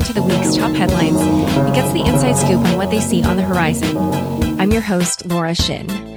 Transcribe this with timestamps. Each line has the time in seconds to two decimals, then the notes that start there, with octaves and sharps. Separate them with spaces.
0.16 F#1
0.30 F#3
0.44 D#3
0.59 F#2
0.73 F#1
0.87 F#3
1.00 D#3
1.15 F#2
1.29 G#1
1.43 G#1
1.56 C#3
1.71 F#2
1.84 G#1
1.99 G#1
2.13 C#3
2.27 F#2
2.41 F#1
2.54 A#3
2.69 F#3
2.83 F#2
2.97 F#1
3.11 A#3
3.26 F#3
3.39 F#2
3.53 F#1
3.67 A#3
3.81 D#3
3.95 F#2
4.10 F#1
4.24 A#3
4.38 D#3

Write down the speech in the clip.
to the week's top headlines and gets the inside scoop on what they see on the horizon. I'm your host, Laura Shin.